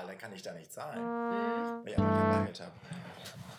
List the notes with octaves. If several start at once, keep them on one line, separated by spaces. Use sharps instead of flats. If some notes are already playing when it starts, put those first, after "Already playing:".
A#3
G2 E3 A3